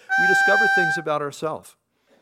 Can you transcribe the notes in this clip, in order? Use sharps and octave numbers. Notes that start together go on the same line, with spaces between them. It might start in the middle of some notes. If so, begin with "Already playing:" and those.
G5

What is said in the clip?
we discover things about ourselves.